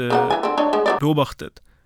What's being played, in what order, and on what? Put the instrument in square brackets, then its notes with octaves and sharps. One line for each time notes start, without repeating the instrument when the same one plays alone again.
[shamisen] C#3 A#3 F#5
E3 G#5
D3 C4
D4 C#5 D#5
G#3 B3
F#3 D4 D5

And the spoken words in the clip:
äh, beobachtet.